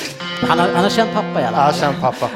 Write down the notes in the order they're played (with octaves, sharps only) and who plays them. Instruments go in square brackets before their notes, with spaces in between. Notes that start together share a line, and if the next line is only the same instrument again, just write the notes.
[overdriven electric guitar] F3
[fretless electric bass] B3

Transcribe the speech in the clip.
Men Han har, han har känt pappa i alla Ja, fall. känd pappa.